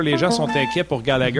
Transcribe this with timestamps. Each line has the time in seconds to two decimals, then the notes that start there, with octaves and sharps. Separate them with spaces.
0.13 E4
0.29 A#3
0.48 A5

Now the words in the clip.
Les gens sont inquiets pour Gallagher.